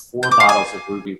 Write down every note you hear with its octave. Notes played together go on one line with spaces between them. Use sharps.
G6
D6
F5
G#5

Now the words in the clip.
four bottles of Ruby